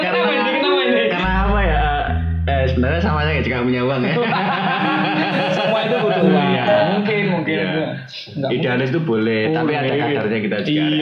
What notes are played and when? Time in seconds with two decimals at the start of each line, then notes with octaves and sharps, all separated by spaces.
0.10 B4
0.28 D#4
0.61 F#4
0.82 C#5
1.24 A1
2.08 E2
4.81 D#4
5.32 C#5
5.66 E5
6.20 F#3 A4
6.67 D#5 G#5